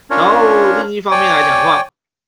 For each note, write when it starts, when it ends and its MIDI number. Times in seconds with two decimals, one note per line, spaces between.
0.10 0.81 61
0.10 0.81 62
0.10 0.81 65
0.10 0.81 70
0.10 0.81 73
1.11 1.81 73
1.11 1.81 74
1.11 1.81 79
1.11 1.81 80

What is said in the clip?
然后另一方面来讲的话，